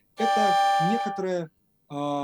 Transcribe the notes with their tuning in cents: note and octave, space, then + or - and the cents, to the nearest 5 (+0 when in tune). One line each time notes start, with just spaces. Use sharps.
D5 +0 G5 +20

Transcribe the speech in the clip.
это некоторое